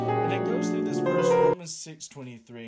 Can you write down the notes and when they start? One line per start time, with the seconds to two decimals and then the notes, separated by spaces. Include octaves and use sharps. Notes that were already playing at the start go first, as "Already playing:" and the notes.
Already playing: A#2 G3 A#3 C#4 D#4 F#4 G4
0.08 G#4
0.36 F3 A3 D4 F#4
0.90 C#3 F3 A#3 D4 F#4
1.06 C5
1.18 B4
1.31 A#4